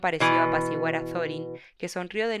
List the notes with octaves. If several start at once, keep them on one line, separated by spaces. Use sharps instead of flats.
B2 E3 B4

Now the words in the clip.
pareció apaciguar a Thorin, que sonrió de